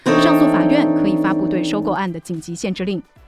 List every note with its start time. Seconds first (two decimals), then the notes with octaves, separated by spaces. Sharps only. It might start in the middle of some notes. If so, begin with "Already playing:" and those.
0.06 E3 C4 D4 D#4 A4 C#5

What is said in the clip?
上诉法院可以发布对收购案的紧急限制令。